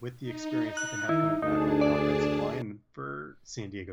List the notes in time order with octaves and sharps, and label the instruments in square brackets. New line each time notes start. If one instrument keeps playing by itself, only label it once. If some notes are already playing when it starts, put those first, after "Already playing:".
[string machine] D#4
[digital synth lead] F#6
[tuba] D#3 [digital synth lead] E4
[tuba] D2 [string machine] D4 G#4 A5 [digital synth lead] D#4
[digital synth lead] D5